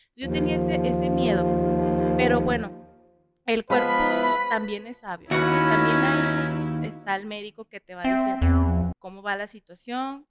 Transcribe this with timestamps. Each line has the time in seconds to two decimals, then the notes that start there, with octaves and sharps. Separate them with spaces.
0.24 D#2 F3
3.70 F3 G#3 B3 B4 B5
5.31 D#2 C#4 D#4 E4 F#4 B4
8.04 C4 E5
8.42 E2 C4
8.65 F3